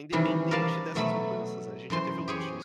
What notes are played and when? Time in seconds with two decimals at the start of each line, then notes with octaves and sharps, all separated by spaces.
0.12 C3 D#3 E3 G3 C#4
0.51 A#4 B4 D5 F5 A5
0.95 B2 F#3 A3 E5 B5
1.90 F#2 E3 C5 C6
2.28 G4 G#4 C#5